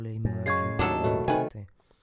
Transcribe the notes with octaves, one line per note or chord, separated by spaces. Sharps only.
F#2
C#3 G#3 C#6 G#6 C7
D#2 A2 F#3 D4 D#4 A4
B2 A3
C3 D#3 A3 B4 G5 G#5